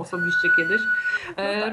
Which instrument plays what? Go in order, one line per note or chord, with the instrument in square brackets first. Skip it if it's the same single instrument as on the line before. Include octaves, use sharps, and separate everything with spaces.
[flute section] F#6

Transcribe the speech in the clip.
osobiście kiedyś, tak.